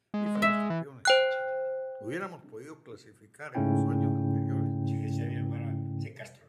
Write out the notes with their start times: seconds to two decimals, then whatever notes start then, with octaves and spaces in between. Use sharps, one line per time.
0.14 G#3
0.26 G#3
0.42 E5
0.70 E3
1.05 C5 G5 F#6
3.55 G#2 C#3 A3 C#4 E4 G5